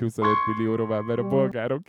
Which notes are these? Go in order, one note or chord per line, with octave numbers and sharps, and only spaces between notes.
C6 C#6 G#6
G3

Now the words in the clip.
25 millió román, mert a bolgárok